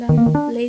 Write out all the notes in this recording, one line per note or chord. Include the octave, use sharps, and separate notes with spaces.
D#3
A#3
D#3
D4